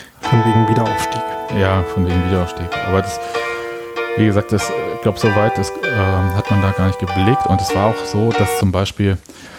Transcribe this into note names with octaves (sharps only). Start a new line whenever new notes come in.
B3 E4 A4
B3 E4 A4
B3 E4 A4
B3 E4 A4
F4 A#4 D5
F4 A#4 D5
F4 A#4 D5
F4 A#4 D5
G4 B4 D5
G4 B4 D5
G4 B4 D5
G4 B4 D5
D4 F#4 A#4
D4 F#4 A#4